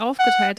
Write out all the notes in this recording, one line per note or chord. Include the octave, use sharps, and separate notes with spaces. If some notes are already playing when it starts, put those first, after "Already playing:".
F#5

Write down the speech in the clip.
aufgeteilt,